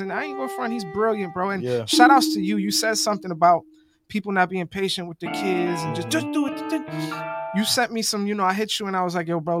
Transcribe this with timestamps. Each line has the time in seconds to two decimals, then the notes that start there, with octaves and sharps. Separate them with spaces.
0.01 G4
1.93 D#4 E4
5.26 A3 D4 E4 F5 F#5
5.66 E4 G4 B4 G#5
6.11 D4
6.48 D#4 A4
6.88 D#3 E4
7.11 E5 G5 A5 D6 F6